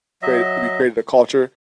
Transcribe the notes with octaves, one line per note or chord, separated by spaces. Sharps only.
F#3 D#5 E5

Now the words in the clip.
created we created a culture,